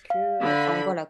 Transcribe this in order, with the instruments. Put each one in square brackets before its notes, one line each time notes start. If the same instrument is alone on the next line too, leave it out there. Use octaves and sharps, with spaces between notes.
[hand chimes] F5
[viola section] D3 B5